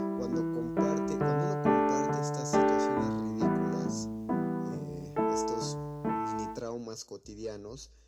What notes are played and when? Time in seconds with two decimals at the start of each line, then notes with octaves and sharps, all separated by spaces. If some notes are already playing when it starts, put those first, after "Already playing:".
Already playing: G3 E4
0.33 E3
0.77 G3 E4
1.21 D3
1.65 A3 D4 G4
2.09 D3
2.53 A3 D4 G4
2.97 A2
3.40 E3 G3 B3 E4
3.85 A2
4.29 E3 G3 B3 E4
4.72 D3
5.16 A3 E4 A4
5.61 D3
6.05 A3 E4 A4